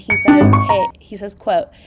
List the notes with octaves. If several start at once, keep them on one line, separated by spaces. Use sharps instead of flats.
C#7
D4
G#1
C#6
A#5